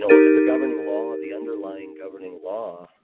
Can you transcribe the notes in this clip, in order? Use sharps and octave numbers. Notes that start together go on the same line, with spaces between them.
D#4 G4 A#4 A6 D#7